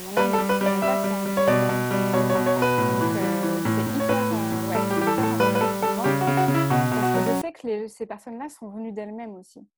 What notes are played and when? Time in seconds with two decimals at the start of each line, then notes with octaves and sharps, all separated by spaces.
0.17 G3 B4
0.33 A4
0.38 G3
0.49 B4
0.61 G3
0.66 D5
0.82 G3 E5
1.04 G3
1.26 G3
1.37 C#5
1.47 B2 D5
1.69 B2
1.91 G3
2.13 B2 C#5
2.30 C#5
2.35 B2
2.46 C#5
2.57 B2
2.62 B4
2.78 A2
3.01 E3
3.21 G3
3.43 E3
3.65 A2
3.87 A2
4.00 C#5
4.09 A2 B4
4.30 E3
4.52 A2
4.75 G3 A4
4.90 G4
4.96 E3
5.01 G4
5.07 A4
5.18 A2
5.23 A4
5.40 G3 B4
5.55 B4
5.61 G3 A4
5.82 G3 A4
6.04 C#3 G4
6.21 F#4
6.27 C#3
6.37 F#4
6.48 C#3
6.54 E4
6.70 B2 F#4
6.92 B2
7.03 F#4
7.14 F#3
7.26 C#4